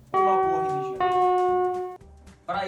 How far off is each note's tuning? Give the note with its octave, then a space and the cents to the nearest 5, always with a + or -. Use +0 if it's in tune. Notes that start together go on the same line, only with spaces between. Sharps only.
F#4 +45
F#4 -30